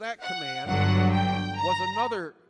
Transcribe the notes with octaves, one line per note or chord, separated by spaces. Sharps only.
F#5
G1 G2 D3 F#3 F#5
G5
A#5